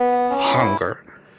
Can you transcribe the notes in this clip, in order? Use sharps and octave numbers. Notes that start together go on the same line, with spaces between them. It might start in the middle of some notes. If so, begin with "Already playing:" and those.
Already playing: B3
C#4
E4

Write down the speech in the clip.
hunger,